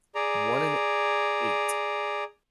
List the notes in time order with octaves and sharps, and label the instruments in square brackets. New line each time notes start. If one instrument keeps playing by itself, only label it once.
[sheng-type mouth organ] G#4 D5 A#5